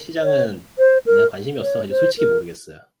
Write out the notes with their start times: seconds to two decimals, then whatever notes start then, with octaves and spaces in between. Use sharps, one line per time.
0.23 C#5
0.79 C5
1.06 A#4
1.62 C#5
1.91 C5
2.18 A#4